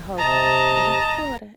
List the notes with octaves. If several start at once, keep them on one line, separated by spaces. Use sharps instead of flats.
C3 D#5 A5 A#5